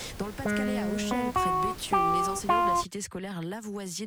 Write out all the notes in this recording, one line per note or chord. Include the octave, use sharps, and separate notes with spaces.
G#3
B3
F#4
G4
F4